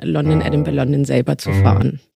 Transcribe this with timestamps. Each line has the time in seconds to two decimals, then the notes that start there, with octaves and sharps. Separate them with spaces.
0.24 E2
1.45 G2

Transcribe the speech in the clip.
London, Edinburgh, London selber zu fahren.